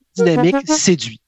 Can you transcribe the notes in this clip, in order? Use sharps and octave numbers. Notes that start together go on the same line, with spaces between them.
A#4
B3
C#4
D#4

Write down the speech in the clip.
dynamique séduit.